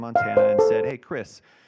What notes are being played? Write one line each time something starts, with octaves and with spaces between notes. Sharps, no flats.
F5
C5
A4